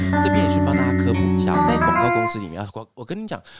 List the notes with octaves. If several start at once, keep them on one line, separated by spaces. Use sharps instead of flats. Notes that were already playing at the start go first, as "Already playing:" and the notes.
Already playing: F#2
D4
F#2
F#2
F#3
E2 D4
D#4
E4
F4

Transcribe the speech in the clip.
这边也去帮大家科普一下，在广告公司里面啊，广我跟你讲，